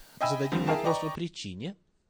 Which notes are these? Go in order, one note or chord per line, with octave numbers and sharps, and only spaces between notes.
D#5 E5 G5 G#5 B5 E6
E2 D3 F3 G3 C4
E4 G#4 A#4 F5 G5 A5
B4 D5 D#5 G5 A#5 C#6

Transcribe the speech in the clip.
зададим вопрос о причине.